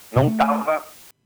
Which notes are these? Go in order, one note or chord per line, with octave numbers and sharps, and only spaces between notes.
B2
C3
A3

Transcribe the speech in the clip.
não estava